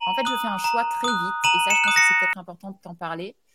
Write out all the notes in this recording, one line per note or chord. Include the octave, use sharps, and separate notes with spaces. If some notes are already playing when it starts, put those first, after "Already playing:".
Already playing: A#5 D#7 F#7
D#6 F#6
A#5
D#6 F#6
A#5 D#7 F#7
C#7 E7
D#6 F#6
A#6 C#7